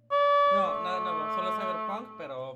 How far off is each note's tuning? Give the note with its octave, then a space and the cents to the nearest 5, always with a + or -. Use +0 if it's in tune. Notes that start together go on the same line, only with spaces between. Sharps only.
D5 -40
A3 -20